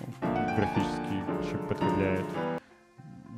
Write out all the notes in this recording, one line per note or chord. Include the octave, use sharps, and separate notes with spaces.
D#2 D3 F3 A#3 E5
F#5
G5
G#5
D#2 D3 F3 A#3 A5
F#2 D3 F3 G#3
F#2 D3 F3 G#3 A#5
E3 G3 B3